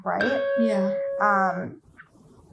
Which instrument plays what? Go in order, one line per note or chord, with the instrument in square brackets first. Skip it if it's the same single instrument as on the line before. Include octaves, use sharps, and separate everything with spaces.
[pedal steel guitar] C#5 G6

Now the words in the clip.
right? Yeah. Um,